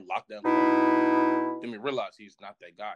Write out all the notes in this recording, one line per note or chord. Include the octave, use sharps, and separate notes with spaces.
B2 D#4 E4